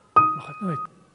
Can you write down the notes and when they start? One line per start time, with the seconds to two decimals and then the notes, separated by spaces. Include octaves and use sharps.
0.16 D#6